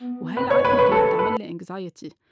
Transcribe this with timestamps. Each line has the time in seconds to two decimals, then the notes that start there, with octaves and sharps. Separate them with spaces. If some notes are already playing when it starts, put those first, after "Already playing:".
Already playing: B3
0.37 B4
0.50 C#5
0.65 B4
0.79 B4
0.92 A4
1.19 B4